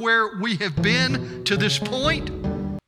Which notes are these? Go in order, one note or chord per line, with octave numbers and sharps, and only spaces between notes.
A2 E3 F3
B2
C#3
G#3
E1 B1 D3
D#2 D3 G3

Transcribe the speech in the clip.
where we have been to this point.